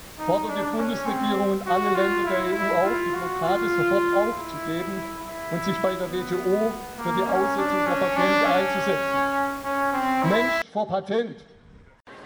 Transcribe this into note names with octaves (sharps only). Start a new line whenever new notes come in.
D#4
D4
C#4
C4
F#4
F4
E4
E4
F4
F#4
F4
E4
E4
B3
A#3
C#4
D4
C#4
D4
C#4
C#4
C4
E4